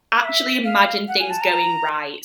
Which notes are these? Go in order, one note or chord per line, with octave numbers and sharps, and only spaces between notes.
F5
E5
F5
F#5
G#5
A5
A#5